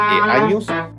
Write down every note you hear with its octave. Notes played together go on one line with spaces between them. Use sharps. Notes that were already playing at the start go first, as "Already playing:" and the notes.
Already playing: G#3
E3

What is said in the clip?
eh, años,